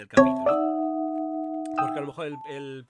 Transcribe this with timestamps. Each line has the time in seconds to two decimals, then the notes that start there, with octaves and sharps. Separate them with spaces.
0.17 C4 C#5 E5 A5
0.46 D#4 D5 E5 F#5 D#6 E6
1.78 G5 D#6 E6
2.32 A5